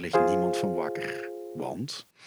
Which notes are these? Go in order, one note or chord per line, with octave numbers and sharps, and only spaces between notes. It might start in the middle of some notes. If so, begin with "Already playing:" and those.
F4 G#4 C5 F5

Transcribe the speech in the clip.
ligt niemand van wakker. Want